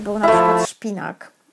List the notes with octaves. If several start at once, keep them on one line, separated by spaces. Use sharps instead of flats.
F3 A3 E4